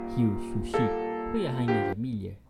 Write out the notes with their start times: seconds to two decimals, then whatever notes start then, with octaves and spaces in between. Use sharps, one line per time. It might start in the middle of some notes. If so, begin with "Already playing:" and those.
Already playing: A#2 G3 A#3
0.74 A#2 G3 A#3 A4
1.68 D3 F3 A#3 G4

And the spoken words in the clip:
Ryu Xuxi? Foi a Rainha Jamília?